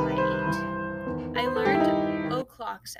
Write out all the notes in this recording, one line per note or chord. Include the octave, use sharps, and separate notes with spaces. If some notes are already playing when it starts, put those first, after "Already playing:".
Already playing: C2 C3 D#3 B4
C5
G2 E3
E2 D#3
B4
C5
A4
G2 D#3 G4
E4
D#4
D#3